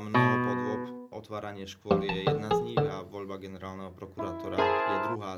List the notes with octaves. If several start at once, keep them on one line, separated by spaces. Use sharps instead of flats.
B2
G2
A5
D3
G#4
D3
E4
E4 G#4 A#4 C5 A5